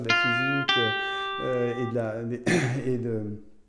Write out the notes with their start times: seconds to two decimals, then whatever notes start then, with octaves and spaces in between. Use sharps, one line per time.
0.10 F4
0.69 G4